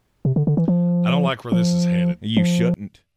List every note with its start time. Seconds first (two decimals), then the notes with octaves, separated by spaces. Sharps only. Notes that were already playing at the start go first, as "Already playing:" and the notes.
0.25 C3
0.36 D3
0.47 D3
0.57 E3
0.68 F3
1.52 F3
2.37 F3